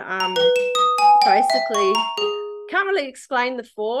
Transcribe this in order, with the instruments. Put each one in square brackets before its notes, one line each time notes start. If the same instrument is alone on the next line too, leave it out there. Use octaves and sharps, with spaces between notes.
[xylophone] A#5
B4
E7
D#6
G#5
G5
E5
C#6
A#5
G#4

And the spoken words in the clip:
Um, basically, can't really explain the fall.